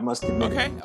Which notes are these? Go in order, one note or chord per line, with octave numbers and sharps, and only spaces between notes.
A#1 E2 F#3 G3 F#4 C#5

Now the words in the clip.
must admit. Okay, it.